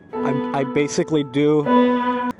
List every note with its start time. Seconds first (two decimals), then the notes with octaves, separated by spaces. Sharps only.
0.13 B3 A4
1.65 B3 B4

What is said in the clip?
I I basically do